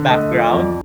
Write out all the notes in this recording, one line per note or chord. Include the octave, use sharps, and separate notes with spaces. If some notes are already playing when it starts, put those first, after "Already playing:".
Already playing: D3
A3 D#5
F3 D#5
F2 D5